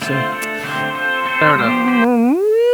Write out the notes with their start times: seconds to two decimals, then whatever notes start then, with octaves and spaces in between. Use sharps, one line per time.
0.02 D3 A3 C4 F4 C5
0.32 A3 D4 A4
0.63 D3 A3 C4 G4 C5
0.94 C4 F4 A4 C5
1.26 C4 A4 C5
1.56 F3 D4 G4 C5
1.88 C4 G4 C5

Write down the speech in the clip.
So Fair enough.